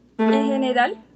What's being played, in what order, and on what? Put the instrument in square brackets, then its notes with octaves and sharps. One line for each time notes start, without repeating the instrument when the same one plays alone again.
[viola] A3